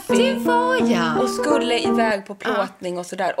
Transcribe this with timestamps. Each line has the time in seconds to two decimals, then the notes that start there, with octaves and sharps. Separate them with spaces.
0.10 A#3 B4
0.45 E4
0.80 A#3
1.16 G4
1.39 B4
1.50 E4 A#4
1.85 A#3 G4